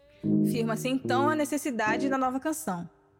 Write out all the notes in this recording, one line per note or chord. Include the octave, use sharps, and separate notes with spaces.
G#2 D#3 A#3 F#4
A#2
C#3 G#3 D#4 F#4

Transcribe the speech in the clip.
Firma-se então a necessidade da nova canção,